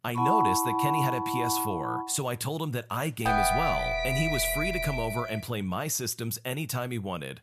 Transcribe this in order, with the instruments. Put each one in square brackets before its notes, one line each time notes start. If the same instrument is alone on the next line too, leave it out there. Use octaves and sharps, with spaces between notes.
[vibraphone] E4 F#5 A5 B5 C#6
[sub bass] E1 [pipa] B3 G5 [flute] E5 [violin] B6 D7